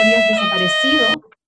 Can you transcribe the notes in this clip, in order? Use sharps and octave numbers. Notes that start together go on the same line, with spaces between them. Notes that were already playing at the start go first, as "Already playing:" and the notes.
Already playing: E5
D#5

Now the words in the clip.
habías desaparecido